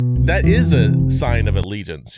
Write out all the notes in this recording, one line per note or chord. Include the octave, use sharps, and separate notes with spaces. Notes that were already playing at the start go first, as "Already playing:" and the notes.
Already playing: B2
C2
F2 E3
C3
F1
F1